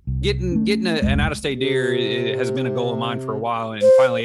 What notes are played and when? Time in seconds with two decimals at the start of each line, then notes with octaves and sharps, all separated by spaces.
0.07 C2
0.52 A3 C#4
1.02 E1 C2 G3 G#3
1.54 C3
3.82 C5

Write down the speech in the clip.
getting getting a, an out of state deer has been a goal of mine for a while, and finally